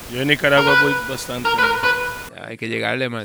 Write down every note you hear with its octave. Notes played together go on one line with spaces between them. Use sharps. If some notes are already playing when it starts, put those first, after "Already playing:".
A#4
B4
A#4
B4
A#4
B4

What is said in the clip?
Yo en Nicaragua voy bastante, man. Ya, hay que llegarle, man.